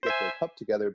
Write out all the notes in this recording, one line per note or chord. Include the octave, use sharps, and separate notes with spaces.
C5 E5 G#5